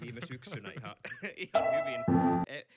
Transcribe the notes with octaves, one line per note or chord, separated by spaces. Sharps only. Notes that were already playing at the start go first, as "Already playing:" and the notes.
E5
F2